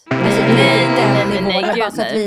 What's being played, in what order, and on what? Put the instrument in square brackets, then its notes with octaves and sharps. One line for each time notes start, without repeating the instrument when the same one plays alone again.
[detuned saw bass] C3 [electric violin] A#3 E4